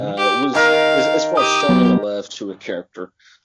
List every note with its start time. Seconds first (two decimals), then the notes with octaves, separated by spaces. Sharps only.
0.17 G4
0.55 D#3 A#4 F5
1.37 G4 D#6
1.69 F#3 B3